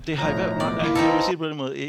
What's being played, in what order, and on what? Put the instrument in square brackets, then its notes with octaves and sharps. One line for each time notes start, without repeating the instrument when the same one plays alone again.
[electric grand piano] B1 A2 F3 [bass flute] C#5 [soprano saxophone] A#5
[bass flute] B3 [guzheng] D5
[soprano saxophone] A#3 [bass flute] E4 [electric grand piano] F5 B5
[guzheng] C4 D#4 A4 [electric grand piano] B4 [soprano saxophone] F5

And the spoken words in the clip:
Det har i hvert nej, nej, jeg vil sige det på den måde.